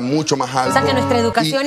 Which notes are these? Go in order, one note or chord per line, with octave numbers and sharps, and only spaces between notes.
G2 C#3 C#4 C#5 D5 A#5 E6